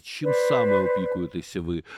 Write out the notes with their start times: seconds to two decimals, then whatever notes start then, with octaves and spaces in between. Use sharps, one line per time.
0.23 B4 C5 D5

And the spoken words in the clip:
Чим саме опікуєтеся ви?